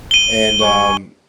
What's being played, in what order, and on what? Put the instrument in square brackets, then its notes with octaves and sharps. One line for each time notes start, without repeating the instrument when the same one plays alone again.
[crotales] D#7 G7
[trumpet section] G3 G#5 C#6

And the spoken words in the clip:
And um,